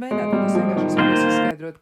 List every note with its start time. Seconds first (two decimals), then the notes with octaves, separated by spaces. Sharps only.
0.11 G#3
0.33 G3
0.55 F3
0.77 D#3
0.98 D#3 A#3 F4 C5